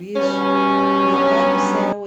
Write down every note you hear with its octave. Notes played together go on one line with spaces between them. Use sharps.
B2 G3 B3 C#4
G2 F#3 B3